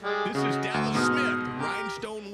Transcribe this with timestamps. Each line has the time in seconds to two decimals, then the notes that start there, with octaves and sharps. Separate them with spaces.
0.02 G3 G#3
0.35 C#3 F#4 D#5
0.74 D2
0.94 G#2 B2 D#6 F6
1.58 G4 A#4